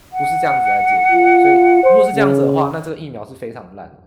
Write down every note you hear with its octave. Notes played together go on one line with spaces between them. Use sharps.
F#5
F4
C5
C#3